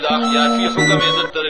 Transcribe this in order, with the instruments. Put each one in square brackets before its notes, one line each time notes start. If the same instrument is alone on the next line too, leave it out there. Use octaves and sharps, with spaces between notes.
[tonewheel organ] A#3
[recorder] E6
[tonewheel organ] D#3 D4 F#4 [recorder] B6
[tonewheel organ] B4 [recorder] C#6